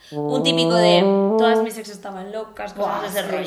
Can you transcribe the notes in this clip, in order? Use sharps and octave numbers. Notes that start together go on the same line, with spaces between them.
D3
E3
F3
G3
A3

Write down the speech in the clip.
Un típico de, todas mis ex estaban locas, cosas Buah, de ese rollo.